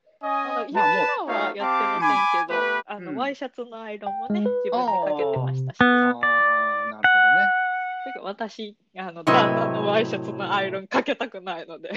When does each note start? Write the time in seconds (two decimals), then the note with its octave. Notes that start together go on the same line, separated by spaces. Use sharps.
0.23 C#4 D#5 G#5
0.75 B4 A5
1.27 A3 D#4 F4 F#4 C#5 F5
1.61 C4 G4 F5 A5 D6
2.02 G#5 B5 D6
2.50 A3 B3 G4 B4
4.06 G5
4.30 G#3
4.46 B4
4.88 A#5
5.03 D5
5.20 A4
5.36 C3
5.81 B3
6.23 D5
7.04 F#5
9.27 A2 C3 F#3 E4 B4 D#5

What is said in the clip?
あのまあ今はやってませんけど、あのうんワイシャツのアイロンもね、自分でかけてましたしね。ああ、なるほどね。てか私あの、旦那のワイシャツのアイロンかけたくないので。